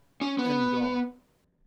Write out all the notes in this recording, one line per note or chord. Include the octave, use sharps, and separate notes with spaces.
C#4
B3